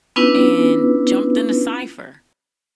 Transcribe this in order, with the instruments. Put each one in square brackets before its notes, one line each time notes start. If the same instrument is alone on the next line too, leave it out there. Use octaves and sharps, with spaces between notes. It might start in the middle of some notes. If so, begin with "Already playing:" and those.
[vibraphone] B3 C#4 D4 E4 F4 B4